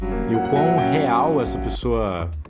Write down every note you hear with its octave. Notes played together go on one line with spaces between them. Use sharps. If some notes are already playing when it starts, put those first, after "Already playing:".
Already playing: G2 F#3 C#4
A#3
F#3 F#5
F#5
F#3 E5
F#5
C#4 G5